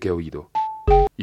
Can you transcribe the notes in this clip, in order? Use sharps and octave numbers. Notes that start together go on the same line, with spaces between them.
A5
F#1 G#4 G5